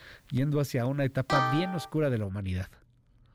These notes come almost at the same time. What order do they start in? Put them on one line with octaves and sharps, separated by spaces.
G4 D#4 A4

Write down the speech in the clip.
yendo hacia una etapa bien oscura de la humanidad.